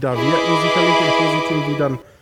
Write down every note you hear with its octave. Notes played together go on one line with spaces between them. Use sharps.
E4 G#4 B4 D#5 B5 D6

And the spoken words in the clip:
da wirken, sicherlich im Positiven, wie dann